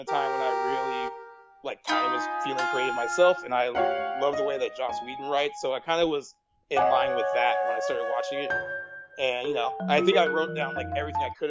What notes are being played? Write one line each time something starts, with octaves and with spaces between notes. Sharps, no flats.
G4 A#4
D#4 F4 B5
G#5
F4 F6
G4 C#5 F5 F#5
D#5
G#5
C#5 D#5 F#5 G#5 D6
G6
A4
G5
F#3
F4
A#4
F#6
E3
F#6
F2
F5
A5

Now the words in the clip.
a time when I really like kind of was feeling creative myself, and I love the way that Joss Whedon writes. So I kind of was in line with that when I started watching it. And you know, I think I wrote down like everything I could